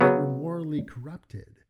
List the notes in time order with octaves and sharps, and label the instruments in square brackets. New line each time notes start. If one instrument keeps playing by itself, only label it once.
[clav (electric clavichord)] C#3 F#3 B3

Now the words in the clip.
that were morally corrupted